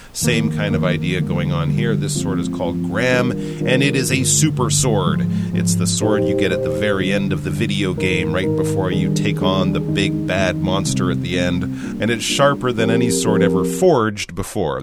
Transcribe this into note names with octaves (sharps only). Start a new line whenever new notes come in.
F2 D#3 A#3
F2 D#3 A#3
D3 G3 A#3
D3 G3 A#3
G2 F3 G#3 C4 F4
G2 F3 G#3 C4 F4
D#3 G3 D4 F4 A#4
D#3 G3 D4 F4 A#4
G2 D3 G#3
G2 D3 G#3
G#2 F3 G#3
G#2 F3 G#3
A#2 G#3 D#4 G4 C5
A#2 G#3 D#4 G4 C5
G2 D3 G3 D4
G2 D3 G3 D4
G#2 D#3 G#3 D#4 A#4
G#2 D#3 G#3 D#4 A#4
D#3 G3 D4 G#4
D#3 G3 D4 G#4
F2 D#3 G#3 D#4
F2 D#3 G#3 D#4
C3 G3 C4
C3 G3 C4
G3 A#3 D4 F4
G3 A#3 D4 F4
F3 C4 G4 A#4
F3 C4 G4 A#4